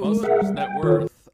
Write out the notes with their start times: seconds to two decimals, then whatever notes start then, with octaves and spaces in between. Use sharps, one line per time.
0.04 G#3
0.23 G#4 A#4 E5 F#5
0.42 G3
0.57 G5
0.83 D#3 F4 A4 C#5